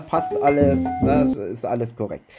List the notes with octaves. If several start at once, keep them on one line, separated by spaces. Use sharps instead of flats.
F#5
G#4
C7
F2
C4
F#5
C2
C4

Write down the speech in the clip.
passt alles, ne? ist alles korrekt.